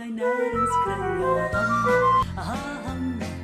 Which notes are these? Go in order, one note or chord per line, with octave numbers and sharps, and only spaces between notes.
B4
A#4
E6
B5
G4
F#4
C5
D#5
F6
D6
B4
C6